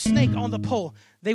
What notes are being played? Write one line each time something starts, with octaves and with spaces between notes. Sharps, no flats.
A3
B2
G#2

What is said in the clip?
snake on the pole, they